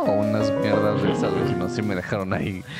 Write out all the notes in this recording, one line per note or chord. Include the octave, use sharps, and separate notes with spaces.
C#4 D#5
D5
C#4 C#5
B4
D#3 C5
D#3 G#4
G4
B2 F4